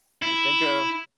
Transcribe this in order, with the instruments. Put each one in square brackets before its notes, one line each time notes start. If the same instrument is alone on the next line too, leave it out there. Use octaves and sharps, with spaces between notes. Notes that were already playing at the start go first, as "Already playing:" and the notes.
[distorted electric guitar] E4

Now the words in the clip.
ich denke,